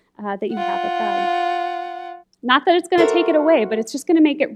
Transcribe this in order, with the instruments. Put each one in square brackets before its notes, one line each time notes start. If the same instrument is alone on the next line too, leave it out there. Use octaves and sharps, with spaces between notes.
[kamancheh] F4 F#5
[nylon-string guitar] F#4 A4 A#4 C5 E5